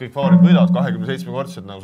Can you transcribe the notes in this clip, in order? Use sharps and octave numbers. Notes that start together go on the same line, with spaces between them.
F3 F#3